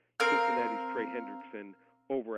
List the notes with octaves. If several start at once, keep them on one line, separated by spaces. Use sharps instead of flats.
C4 A#4 F5 F6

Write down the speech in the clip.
Cincinnati's Trey Hendrickson over